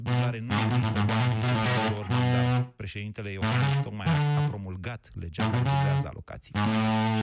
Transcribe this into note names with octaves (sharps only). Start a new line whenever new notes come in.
B2
G#2
A2
B2
A2
G#2
A2
B2
A2
B2
A2
B2
A2
B2
A2
B2
C#3
E3
D3
A2
B2
C#3
G#2
A2